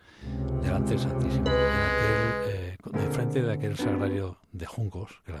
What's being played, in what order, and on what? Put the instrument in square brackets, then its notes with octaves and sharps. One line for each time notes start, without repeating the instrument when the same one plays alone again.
[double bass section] C#2 C3
[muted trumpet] G#3 [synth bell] B4
[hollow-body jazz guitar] A#2 D3 A3 C4 G#4 A#4
B3 C4 D4 F#4